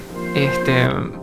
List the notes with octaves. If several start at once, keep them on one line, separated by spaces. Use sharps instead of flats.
F3 A#3 F4 A#4 C5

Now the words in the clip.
este,